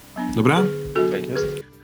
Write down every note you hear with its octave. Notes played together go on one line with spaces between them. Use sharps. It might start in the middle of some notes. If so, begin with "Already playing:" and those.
F#3 B3 D4
D3 G#4 B4
F#3 B3 D4 F#4 A4
D3 G#4 B4